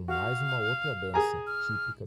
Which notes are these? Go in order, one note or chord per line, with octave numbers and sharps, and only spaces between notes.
F#4 F5
G#4 G#5 A#5
F6